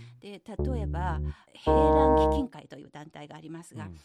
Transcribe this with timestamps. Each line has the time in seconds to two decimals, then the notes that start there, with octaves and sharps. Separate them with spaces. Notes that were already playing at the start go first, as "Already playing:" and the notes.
0.58 D2
1.67 C#2 D#3